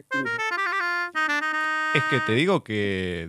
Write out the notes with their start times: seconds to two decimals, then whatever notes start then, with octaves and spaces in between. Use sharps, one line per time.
0.11 C5
0.25 A#4
0.38 A4
0.51 F4
0.57 G4
0.65 F4
0.72 G4
0.80 F4
1.15 D#4
1.28 D4
1.41 D#4
1.53 D#4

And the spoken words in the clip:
escribimos. Es que te digo que